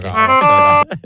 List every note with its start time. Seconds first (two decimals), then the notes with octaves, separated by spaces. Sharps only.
0.15 A3
0.28 C4
0.41 D4